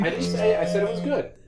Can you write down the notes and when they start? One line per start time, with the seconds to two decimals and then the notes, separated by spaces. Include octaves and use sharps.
0.15 F2
0.39 C4 D#5
0.63 F3
0.86 F3